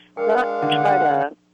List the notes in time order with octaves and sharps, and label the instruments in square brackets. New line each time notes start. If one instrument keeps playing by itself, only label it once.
[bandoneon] G#3 D4 F5 [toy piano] A#4 G5
[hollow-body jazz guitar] D3 [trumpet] F#5